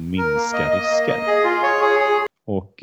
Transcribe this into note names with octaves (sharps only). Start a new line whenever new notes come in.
A#4
A#3
D#5
D#5
A#3
D#5
G#4
F4
C#5
G#4
G#4